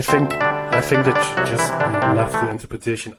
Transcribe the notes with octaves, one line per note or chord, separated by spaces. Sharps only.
D2 C4 C5
E5
D3 G3 D4 D5
D2 E4 E5
D4 D5
D3 G3
D4 D5
C2 F#3 F#4
E3 E4
C3 E3
D3 D4
D4
C2 C3 C4
E3 A3